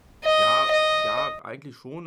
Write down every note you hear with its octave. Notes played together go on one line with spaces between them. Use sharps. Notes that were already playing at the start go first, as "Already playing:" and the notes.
D#5
D#5